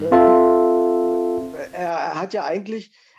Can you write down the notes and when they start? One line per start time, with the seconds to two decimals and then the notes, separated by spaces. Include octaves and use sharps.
0.11 C4 F4 A4 E5